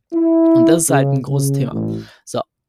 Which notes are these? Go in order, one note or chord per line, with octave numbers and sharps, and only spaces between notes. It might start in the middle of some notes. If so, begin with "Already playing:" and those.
E4
C#3
C#3
A1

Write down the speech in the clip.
Und das ist halt ein großes Thema. So,